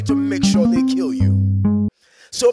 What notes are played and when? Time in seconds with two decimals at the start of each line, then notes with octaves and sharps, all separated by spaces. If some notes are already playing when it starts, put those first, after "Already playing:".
Already playing: G#2
0.09 C#4
0.43 G3
0.54 G#3
0.65 A#3
0.76 C4
1.20 G2
1.65 G#3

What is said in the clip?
to make sure they kill you. So